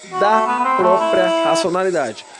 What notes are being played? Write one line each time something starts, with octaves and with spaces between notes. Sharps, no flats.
F#4
A3
B3
B3
C4
A3
E4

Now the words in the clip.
da própria racionalidade.